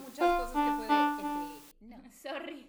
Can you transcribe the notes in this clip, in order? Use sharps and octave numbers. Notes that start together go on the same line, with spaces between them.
F4
D4
D4
D4